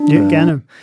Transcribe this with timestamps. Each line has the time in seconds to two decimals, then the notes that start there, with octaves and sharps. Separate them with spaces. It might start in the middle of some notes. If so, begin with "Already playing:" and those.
Already playing: D4